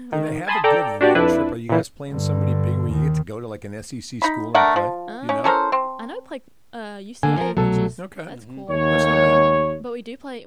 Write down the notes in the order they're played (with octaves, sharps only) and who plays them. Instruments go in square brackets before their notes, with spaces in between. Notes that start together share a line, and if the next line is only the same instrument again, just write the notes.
[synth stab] D#3
G#5 A5 B5 C6 D#6
A4 D5 G5 A#5
D4 F#4 G4 D5
F2 D4 E4 B4
A#2 E3
[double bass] G2 D3
D#2 D#3
[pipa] D#4 B5
A3 D4 A#4 F#5
F3
C#4
C#4 A4 A#4 C5
C4
[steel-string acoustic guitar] D3 A#3 [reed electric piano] G#5
[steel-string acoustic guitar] F3 A#4
[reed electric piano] C2 B2 A4 [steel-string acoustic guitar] F#3 A3
[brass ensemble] D#2 C#5